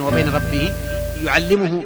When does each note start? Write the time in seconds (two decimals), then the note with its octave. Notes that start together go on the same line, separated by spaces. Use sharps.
0.09 A1 E2 B2 D5 G6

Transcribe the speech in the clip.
وبين ربه يعلمه